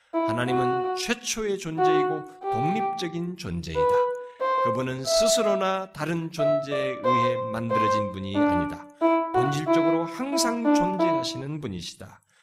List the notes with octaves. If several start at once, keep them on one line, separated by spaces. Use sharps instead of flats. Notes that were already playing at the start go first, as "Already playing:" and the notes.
E4
F#4
F#4
G4
B4
C5
E5
E5
D5
C5
C5
D4
E4
F#4
E4
E4
D4
E4